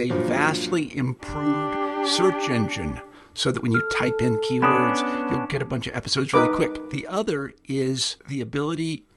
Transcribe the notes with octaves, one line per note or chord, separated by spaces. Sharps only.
G2 A#2 F3 F#3
D4 G4
A4 F6
B3 C#4 D4 B5 D#6
D#4 A#4 B4 D6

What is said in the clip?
a vastly improved search engine so that when you type in keywords, you'll get a bunch of episodes really quick. The other is the ability